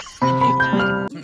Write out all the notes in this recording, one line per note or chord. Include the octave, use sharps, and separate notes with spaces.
C3 B5
B5
C3
G6
G3
F6